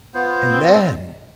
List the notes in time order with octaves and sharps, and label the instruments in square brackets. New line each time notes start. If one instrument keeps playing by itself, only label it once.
[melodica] B3 F4 C5
[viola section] C4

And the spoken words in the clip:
And then